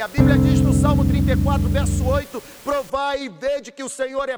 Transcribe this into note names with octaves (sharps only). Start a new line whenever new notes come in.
F1 C2 D3 C4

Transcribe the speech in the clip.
A Bíblia diz no Salmo 34, verso 8: Provai e vede que o Senhor é